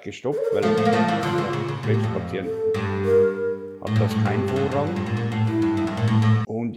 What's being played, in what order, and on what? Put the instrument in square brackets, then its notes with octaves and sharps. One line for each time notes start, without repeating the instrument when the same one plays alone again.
[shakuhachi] A4
C#5
A#4
A4
[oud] F3 A3
F3 A3
A#3
F3 A3
E3 G3
[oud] D3 F3 [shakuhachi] F4
[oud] C#3 E3
C#3
C#3
[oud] A#2 [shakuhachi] G4
[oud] A2
F2
[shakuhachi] A4
[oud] G2
[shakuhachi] A#4
[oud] A2
G2
A2
[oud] G2 [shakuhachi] G4
[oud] G2
F2
G2
[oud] F2 [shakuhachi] F4
[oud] G2
A#2
A#2
A2
[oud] G2 [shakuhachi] E4
[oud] G2
F2
G2
A#2
A2
A2